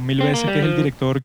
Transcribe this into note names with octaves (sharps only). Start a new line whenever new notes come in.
C4
A#3
G3
F3